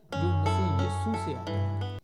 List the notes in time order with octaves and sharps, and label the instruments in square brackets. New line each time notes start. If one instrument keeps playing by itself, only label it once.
[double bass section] F#2 [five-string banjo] C#4
[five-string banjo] E4 A4
C#4
E4 A4
[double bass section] G2 [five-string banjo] E3
[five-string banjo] B3